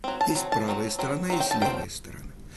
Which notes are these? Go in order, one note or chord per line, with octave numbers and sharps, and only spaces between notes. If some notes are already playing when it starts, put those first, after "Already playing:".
F#3 C4
A5
F#3 C4
A5
F#3 C4
F#3 C4
F#3 C4
G5
A5
F#3 C4 G5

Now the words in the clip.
Есть правая сторона, есть левая сторона.